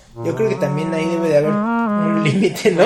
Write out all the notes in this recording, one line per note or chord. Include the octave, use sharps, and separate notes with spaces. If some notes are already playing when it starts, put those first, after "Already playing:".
A#2
C3
F#3
G#3
A#3
G#3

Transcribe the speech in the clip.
yo creo que también ahí debe de haber un límite, ¿no?